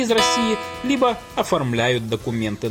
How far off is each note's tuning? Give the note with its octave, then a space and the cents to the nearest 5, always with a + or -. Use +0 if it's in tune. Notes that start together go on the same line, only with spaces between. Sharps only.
B3 +0 E4 +0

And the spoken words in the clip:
из России, либо оформляют документы